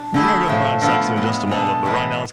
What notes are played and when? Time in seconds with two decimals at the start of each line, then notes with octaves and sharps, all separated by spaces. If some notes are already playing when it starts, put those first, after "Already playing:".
Already playing: D4
0.14 D3 A3 E4 G#4
0.48 A2 F3 A3
0.82 D3 F3 B3 F4 A4
1.16 A2 G#3 B3
1.49 B2 G#3 D4 A4
1.84 A2 E3 G#3 B3